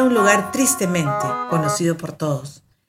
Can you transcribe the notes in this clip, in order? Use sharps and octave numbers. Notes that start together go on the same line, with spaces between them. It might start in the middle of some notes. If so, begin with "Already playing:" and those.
Already playing: F4
A3 F#4
F4
F4
F4
G#3 G#4
F#4
B3 G#4
G#3 F#4
G#4